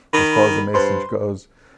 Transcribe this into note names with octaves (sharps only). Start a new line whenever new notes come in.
D#3 B5
G2 B4 C5 C6